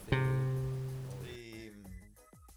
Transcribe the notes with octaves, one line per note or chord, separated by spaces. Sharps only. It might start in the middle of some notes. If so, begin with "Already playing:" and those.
C3